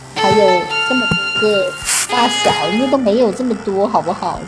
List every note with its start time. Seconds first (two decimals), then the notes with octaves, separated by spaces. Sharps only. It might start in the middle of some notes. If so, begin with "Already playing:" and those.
0.16 A4
0.70 F6
2.09 G#4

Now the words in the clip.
还有这么多个发小，那都没有这么多，好不好？